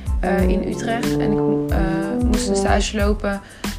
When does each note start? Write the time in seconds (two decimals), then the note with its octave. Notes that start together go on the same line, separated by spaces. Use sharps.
0.23 F#3
0.65 C#2
0.99 D3
1.74 E3
2.10 B3
2.46 G3